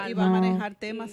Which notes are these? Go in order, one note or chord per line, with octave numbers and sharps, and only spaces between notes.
F#3